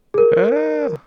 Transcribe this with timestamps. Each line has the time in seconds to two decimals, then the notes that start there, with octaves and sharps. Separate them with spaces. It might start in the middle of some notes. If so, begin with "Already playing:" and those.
0.14 G#4
0.18 A#4